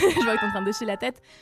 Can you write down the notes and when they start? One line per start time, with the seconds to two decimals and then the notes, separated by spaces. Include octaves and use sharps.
0.16 A#5
0.21 F6
0.27 G#5
0.32 E6
0.37 A5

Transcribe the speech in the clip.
Je vois que t'es en train de déchirer la tête.